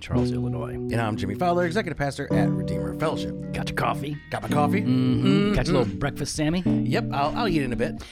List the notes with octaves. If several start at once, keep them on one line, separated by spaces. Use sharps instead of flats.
B2 B3 F#4
D3 F#3 D4 B4 D5
A2 F#3 B3 D4 A4
B2 A3 D4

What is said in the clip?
Charles, Illinois. And I'm Jimmy Fowler, executive pastor at Redeemer Fellowship. Got your coffee? Got my coffee? Mm-hmm. Got your little breakfast, Sammy? Yep, I'll, I'll eat in a bit.